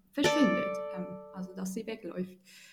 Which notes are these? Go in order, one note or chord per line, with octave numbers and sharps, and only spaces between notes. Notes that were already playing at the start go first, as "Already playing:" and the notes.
A4 D5